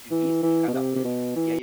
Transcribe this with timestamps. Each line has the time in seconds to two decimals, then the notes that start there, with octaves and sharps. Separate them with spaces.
0.11 E3
0.42 E3
0.68 B2
0.73 C3
0.95 C3
1.04 B2
1.36 E3